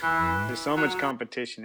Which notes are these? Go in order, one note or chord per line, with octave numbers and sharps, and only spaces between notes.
E3
F#3